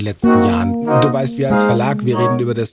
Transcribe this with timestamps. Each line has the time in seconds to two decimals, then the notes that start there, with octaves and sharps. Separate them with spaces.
0.23 A#3 C4 D#4 F#4
0.86 A#3 D#4 F#4 C5 D#5
1.50 G#3 D#4 G#4 C5 F5
2.13 D#4 F#4 A#4 C#5